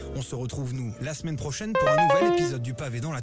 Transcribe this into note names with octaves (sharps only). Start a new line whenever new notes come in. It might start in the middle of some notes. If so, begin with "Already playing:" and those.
C5
D#5
G#5
C#5
F4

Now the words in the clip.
On se retrouve nous la semaine prochaine pour un nouvel épisode du pavé dans la